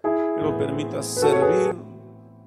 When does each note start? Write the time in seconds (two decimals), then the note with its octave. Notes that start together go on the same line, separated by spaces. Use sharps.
0.04 E4 G#4
1.17 B4
1.22 F#4 A4
1.32 C#5
1.41 G#4 B4